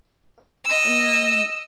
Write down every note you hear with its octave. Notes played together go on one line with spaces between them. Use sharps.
D#5 E6